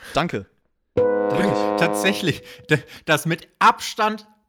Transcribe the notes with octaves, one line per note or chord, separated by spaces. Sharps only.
G#2 B4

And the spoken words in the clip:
danke. Wirklich. Tatsächlich. Das mit Abstand